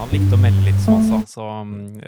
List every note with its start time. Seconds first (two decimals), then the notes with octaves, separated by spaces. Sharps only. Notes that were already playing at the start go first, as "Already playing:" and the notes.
0.13 G2
0.88 A3